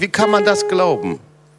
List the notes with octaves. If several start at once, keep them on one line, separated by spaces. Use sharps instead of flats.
G#4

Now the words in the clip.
Wie kann man das glauben?